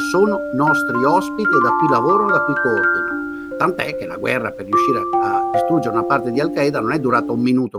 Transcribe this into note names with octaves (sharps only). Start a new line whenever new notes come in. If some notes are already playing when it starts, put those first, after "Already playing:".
Already playing: D4 F6
D5
D4 F6
C6
D4
F6
F4 D6
C6
A5
A5
F4 C6
D6
D5 F6
G6
F4
G6
F6
D4
C5
C5
C5
F4 D6
F4 G5
G5
C5 F5
F4
D4
A4
D4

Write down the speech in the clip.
sono nostri ospiti e da qui lavorano, da qui coordinano. Tant'è che la guerra per riuscire a distruggere una parte di Al-Qaeda non è durata un minuto